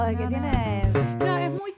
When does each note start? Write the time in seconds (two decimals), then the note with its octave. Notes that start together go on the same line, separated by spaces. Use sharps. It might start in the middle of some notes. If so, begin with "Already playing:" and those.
Already playing: F2
0.53 A#2
0.65 G#2
0.83 G#2
0.95 C#3
1.01 A#2
1.20 C#3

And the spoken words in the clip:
de No, que no. tiene. es- No, es muy